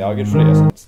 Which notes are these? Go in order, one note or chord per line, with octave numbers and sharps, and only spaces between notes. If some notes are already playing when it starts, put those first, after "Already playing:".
Already playing: G#2
D#3